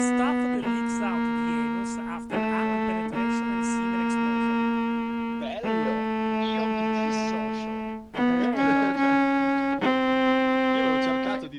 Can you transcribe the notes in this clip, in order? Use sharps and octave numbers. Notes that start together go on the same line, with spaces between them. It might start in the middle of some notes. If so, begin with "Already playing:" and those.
Already playing: B3
A#3
A3
A#3
A3
B3
C#4
C#4
C4